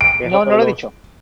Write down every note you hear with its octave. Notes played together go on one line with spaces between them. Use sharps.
D7